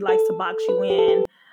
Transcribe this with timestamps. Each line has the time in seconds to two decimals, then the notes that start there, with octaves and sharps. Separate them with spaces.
0.08 A4
0.69 B4
0.90 G4
0.99 A4
1.08 G4